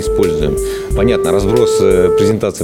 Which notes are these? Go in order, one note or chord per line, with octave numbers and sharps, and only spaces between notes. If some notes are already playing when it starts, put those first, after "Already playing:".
Already playing: A4
G4
F4
G4
A4
A4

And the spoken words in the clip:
используем. Понятно, разброс э, презентации